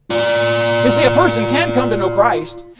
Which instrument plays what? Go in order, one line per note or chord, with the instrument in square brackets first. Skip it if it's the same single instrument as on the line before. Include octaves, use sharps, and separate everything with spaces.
[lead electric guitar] F4 D5